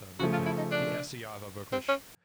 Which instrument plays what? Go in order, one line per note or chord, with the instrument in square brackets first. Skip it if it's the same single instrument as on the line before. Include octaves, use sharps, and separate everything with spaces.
[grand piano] C#3 F3 A3 [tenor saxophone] F#4
[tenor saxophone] F4
E4
D#4
D4
C4
C#4